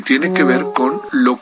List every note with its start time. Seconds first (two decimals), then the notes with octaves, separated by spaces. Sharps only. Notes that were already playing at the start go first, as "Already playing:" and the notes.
0.23 F#3
0.63 G#4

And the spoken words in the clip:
tiene que ver con lo